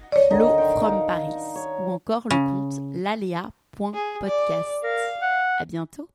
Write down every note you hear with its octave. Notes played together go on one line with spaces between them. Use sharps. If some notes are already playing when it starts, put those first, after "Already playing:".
C#5 D5
D3 D#3 D#4
G5 C6
D#4 F5 F#5
C#5
C#3
G#4
D5
A#4 F5
F#5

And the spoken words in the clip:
L'eau from Paris, ou encore le compte l'alea.podcast. À bientôt!